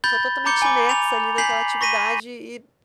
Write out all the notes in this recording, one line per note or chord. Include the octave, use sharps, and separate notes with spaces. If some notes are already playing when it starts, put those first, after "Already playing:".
B5 G6 A6 G7
A#5 B5 D6 G6 C#7 G7
G#5 B5 D6
F7
G#5 G6 B6 C7 F#7
C#6 A#6 B6 D#7